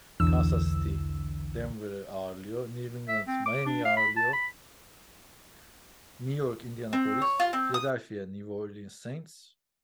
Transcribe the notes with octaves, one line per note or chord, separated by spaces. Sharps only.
B1 E2 D3 E3 E6
E5
C4
D6
D4
F5
B5
A5
B5
C4
C#5
F4
C4
D#6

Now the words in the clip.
Kansas City Denver'ı ağırlıyor. New England Miami'yi ağırlıyor. New York Indianapolis, Philadelphia New Orleans Saints,